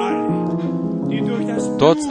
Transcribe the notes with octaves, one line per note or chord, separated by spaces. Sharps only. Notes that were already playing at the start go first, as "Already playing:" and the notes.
Already playing: A#3 G#4
D#4
F3
E3
C4
G#3
C#3
G#3
D#4
B3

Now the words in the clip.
Toți